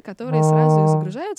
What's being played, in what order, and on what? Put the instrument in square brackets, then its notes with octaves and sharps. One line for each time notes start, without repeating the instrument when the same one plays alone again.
[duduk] D#3